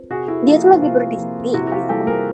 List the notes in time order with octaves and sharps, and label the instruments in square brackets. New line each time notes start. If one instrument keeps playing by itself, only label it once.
[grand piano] C3 F#4 G#4
E4 F#4
F3 A#3 F4
F4
C3 F4
F3 A#3
C3 E4 F#4
F#4
F4 G4
E3 G3 A#3 G4 A4
G#4 A#4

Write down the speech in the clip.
Dia tuh lagi berdiri diem